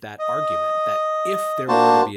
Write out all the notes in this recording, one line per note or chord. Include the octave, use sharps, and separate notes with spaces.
D#5
A#3 D4 F#4 C5 A5